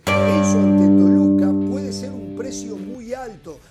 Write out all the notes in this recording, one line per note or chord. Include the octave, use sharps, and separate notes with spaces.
G2 D5